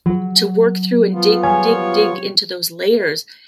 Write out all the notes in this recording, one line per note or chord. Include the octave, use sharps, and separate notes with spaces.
F3 F#3
F3 B3 F4
G3 C#5 G#5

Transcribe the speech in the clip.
to work through and dig, dig, dig into those layers.